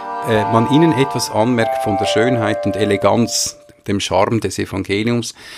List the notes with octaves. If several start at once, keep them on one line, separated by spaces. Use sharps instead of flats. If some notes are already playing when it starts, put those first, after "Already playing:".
Already playing: G3 A#3 D4 G4
F5 A5
C4 G4 C5
E5 G5
G5
D5 F5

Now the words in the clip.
äh, man ihnen etwas anmerkt von der Schönheit und Eleganz, dem Charme des Evangeliums,